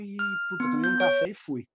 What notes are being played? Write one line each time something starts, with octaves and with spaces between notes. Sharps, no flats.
F6
B3
G6
C#5